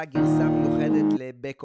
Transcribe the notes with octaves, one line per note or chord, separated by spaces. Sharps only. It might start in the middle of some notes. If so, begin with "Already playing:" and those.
A#2 D#3
G#2